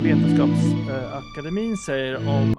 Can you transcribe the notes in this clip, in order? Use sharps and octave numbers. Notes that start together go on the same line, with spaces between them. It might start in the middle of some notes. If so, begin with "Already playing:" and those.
Already playing: A2 E3 B3 D4
F#5
B5
C#6
D6
A2 E3 A3 F#6